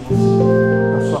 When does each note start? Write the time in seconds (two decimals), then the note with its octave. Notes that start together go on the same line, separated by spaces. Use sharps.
0.10 A#2 F3 A3 G4
0.40 C5
0.72 A#4